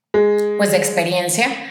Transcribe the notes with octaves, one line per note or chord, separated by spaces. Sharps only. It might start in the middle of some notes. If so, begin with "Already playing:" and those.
G#3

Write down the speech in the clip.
pues de experiencia,